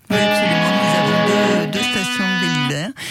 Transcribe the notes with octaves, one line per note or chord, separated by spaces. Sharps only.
G#3 D4
B3 C#4
B3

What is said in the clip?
Oui, absolument nous avons deux, stations de Véliver